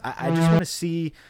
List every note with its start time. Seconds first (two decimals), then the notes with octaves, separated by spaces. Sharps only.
0.19 E3